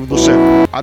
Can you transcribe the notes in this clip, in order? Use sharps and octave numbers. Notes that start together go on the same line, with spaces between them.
B2 F#3 C#4 E4